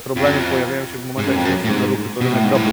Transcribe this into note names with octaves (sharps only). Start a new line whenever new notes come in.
F2
F#2
F2
G#2
F#2
F2
F#2
A2
G#2
B2
A2
G#2
A2